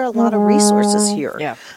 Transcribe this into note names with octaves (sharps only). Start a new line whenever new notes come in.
A#3
G#3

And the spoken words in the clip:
are a lot of resources here. Yeah.